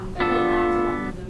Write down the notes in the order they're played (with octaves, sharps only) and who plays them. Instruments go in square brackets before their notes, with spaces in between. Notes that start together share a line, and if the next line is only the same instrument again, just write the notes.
[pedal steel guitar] B3 D4 A4 [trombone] F4